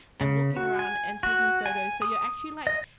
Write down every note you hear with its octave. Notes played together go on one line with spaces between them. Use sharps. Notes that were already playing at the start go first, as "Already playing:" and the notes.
C#3
F#4
G#5
F#4
G#5
D#6
D#5